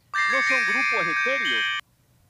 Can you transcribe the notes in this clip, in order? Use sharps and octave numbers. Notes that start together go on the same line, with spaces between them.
D6 G6 A6 A#6 C7
G#6 A6 C#7
A#6 C7 D7 D#7
A6 C#7
G6
F#7 G7